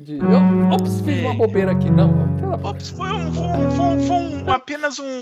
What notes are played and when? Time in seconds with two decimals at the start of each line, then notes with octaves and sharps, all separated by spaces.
0.22 G#2 F#3
1.54 F#2 C#3 F#3
1.88 E3
2.88 E2 B2
3.54 C#4
4.21 F#2 C#3